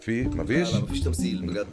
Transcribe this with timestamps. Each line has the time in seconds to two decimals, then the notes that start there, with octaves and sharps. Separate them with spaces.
0.21 F1 A#1 C4 D4
0.55 F3
0.71 A2 C#3 G3 G#3
0.87 F1 C3 C#4
1.01 E2
1.18 F3 F#3 C4